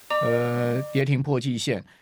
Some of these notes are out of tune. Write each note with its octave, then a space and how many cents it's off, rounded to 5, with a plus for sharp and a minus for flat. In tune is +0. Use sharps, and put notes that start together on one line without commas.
D5 +45 A#5 +0 D6 +0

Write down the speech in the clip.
呃跌停破季线。